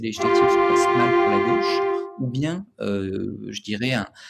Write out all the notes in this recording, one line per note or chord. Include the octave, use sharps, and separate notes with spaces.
F4 G4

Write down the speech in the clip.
législatives se passent mal pour la gauche, ou bien, euh, je dirais, un,